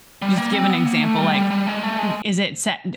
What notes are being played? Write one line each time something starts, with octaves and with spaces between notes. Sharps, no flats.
G3
A#3
C4
B3
A#3
A3
G3
G3
G3
G#3
A3
G#3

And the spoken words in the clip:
Just give an example. Like, is it set?